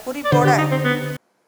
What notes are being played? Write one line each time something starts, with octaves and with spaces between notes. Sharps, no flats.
D5
D3 C5
G4
D#4
C4
B3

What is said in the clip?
குறிப்போட